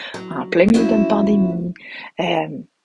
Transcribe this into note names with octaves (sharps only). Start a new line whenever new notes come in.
F#3
F3 F#3 C#4 E4 F#4 E5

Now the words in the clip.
en plein milieu d'une pandémie.